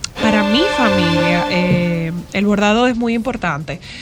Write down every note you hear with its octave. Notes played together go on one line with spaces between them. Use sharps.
D4 C5 A5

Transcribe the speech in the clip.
para mi familia eh, el bordado es muy importante,